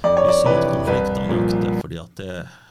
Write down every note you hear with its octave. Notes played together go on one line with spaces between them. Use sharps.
F2 D5
C#5
D5
C3 E3 B4
C2 B4
A#2 F3